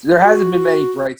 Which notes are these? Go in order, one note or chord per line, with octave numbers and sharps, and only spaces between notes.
F#4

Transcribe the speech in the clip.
there hasn't been many bright